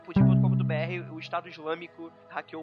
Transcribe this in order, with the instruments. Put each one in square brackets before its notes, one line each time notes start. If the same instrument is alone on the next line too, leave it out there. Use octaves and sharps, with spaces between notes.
[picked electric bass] C3 G3